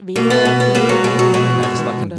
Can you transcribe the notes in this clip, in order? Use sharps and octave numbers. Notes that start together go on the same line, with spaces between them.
B2 A#3
B3
B2
B3
B2 A#3
F#3
B2 G#3
F#3
B2 G#3
B2